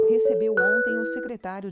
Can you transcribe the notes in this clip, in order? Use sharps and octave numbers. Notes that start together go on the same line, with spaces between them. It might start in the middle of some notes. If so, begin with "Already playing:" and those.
Already playing: A4
C#5
B4 F#6
E4